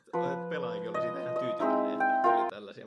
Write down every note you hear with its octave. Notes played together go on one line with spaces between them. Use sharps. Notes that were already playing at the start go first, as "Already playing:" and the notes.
F3 B4
D#5
D#5
G#3 C4 D#4 E4
G5
F4 A#4 G5